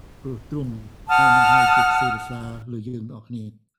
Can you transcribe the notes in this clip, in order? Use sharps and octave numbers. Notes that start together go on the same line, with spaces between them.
F#5 A5 D#6 F6